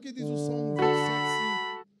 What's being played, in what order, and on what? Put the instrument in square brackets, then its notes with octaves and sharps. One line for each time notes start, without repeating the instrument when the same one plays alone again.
[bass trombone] D3
[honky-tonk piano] F#4 A4 [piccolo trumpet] B5